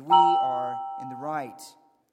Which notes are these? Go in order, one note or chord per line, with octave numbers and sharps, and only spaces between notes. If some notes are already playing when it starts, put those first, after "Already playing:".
G5 A#5 E6 F#7